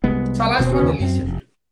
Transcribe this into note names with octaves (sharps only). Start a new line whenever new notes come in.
C2 C3 G#3 B3
D#1 B2 C4
D#2 C#3 C#4
F#2 C4
F1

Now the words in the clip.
Salário é uma delícia.